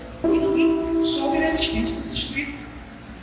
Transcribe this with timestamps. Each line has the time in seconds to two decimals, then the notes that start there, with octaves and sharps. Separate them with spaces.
0.24 E4 G4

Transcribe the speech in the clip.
e ninguém soube da existência desse escrito.